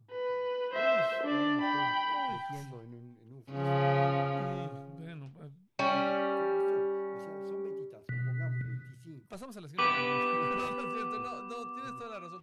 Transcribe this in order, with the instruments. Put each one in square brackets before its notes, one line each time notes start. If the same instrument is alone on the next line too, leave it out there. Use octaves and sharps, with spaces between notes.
[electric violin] B4
C5 E5
D4 D5
G5 B5
G5
[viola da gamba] C#3 F3
[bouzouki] G3 C#4
[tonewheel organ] B2
[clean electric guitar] B3 G4 B4 [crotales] D6